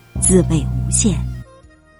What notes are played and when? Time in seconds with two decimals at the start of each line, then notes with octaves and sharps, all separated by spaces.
0.15 B1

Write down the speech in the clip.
滋味无限。